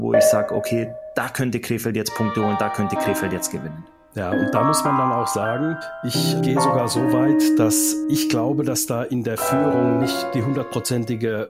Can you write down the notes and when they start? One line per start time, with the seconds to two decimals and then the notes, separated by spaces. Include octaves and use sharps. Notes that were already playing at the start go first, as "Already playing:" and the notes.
0.14 D#5
2.08 F4 A#4 D5 A#5
2.43 G5
2.96 E3 C4 D#4 E4
4.32 C4 D4 E4 G#6
4.54 D#5 A#5 C#6 D6 E6
4.85 G5 B5 C6 D6 D#6 F6
5.41 E5 F6 G6
6.14 C3 E3 D4 E4 G4
6.56 C5 D5 F5 A5 A#5 C#6
6.97 D#4 C#5
9.38 F#2 C#4 B4 E5 G5 E6
10.02 F4 C#5 F5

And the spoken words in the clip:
wo ich sage, okay, da könnte Krefeld jetzt Punkte holen, da könnte Krefeld jetzt gewinnen. Ja, und da muss man dann auch sagen, ich gehe sogar so weit, dass ich glaube, dass da in der Führung nicht die hundertprozentige